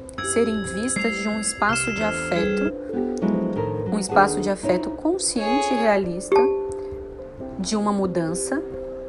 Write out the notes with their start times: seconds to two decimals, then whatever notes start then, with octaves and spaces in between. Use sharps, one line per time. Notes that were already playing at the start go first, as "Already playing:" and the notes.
0.18 F#2 E6 G#6
0.96 G3 A3 C7 F7
1.69 C2 F6 E7
1.97 E2
2.34 G3 G#4
2.93 B3 G4
3.21 F3 F#3 G#3 B3 E4
3.56 A2 D#3 F3 A4 A#4
3.86 F#3
4.09 D#2 D4 G#4 B4 F#5 A5
4.63 D#4 E4 C#5
5.37 G#4 C#5
6.32 G4 A5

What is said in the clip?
serem vistas de um espaço de afeto um espaço de afeto consciente e realista de uma mudança,